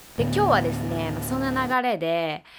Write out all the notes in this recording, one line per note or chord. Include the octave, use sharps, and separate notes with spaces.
D2 A2 D3 B3